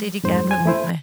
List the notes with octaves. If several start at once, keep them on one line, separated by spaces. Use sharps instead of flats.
F2 G#2 C5
G#5
A3 E4 C5